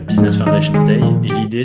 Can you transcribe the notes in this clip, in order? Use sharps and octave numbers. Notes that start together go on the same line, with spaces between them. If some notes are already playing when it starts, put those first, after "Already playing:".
Already playing: D#3
F3 G#3
G#2
F3
D#3 D#4
D#3 G#3
A#2 F3
G4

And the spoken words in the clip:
Business Foundations Day. Et l'idée,